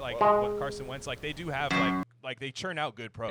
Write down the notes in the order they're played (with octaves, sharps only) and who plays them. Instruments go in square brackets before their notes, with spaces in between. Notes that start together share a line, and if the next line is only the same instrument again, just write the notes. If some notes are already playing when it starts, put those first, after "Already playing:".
[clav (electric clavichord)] G#3
[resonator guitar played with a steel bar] F#2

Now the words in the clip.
Like Whoa. Carson Wentz. Like they do have like like they churn out good pros.